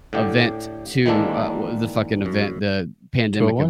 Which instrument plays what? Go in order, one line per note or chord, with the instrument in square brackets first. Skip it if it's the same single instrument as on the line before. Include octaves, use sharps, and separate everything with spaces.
[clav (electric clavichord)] A2 D3 G4
D#3 E3 G#3 A#3 D4 A4
F#2